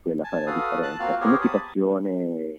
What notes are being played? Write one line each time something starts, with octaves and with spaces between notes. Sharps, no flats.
G#5 A5
F#4 A4 B4 F5 D#6
A5 F#6
A#3 C4 F4 F#4 F5
B3 G4 G#4 A#4 C5 C#5
A5 B5 D#6